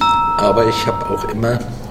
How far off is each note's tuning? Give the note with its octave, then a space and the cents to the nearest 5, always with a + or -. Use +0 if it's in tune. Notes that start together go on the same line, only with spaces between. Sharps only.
A#5 +5 E6 +0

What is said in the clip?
Aber ich habe auch immer